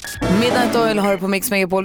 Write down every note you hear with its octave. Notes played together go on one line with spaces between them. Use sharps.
G#6
G2 B2 F3 E4
G#3 A3 C4 C#4 E4 G#4
D#3
C7 F#7